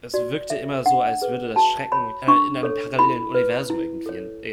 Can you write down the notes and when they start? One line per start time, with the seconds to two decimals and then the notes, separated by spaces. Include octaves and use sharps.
0.14 F#4 D5
0.50 A4 C#5 E5
0.86 D4 F#5
1.22 G#4 B4
1.56 F#4 A5
1.92 C#5 B5
2.28 D4 C#6
2.63 A4 C#5
2.99 E4 B5
3.35 B4
3.70 E4
4.06 A4 C#5